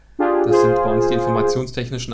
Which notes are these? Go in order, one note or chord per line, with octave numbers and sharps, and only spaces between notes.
D4 F4 G4 G#4
F4 G#4 C5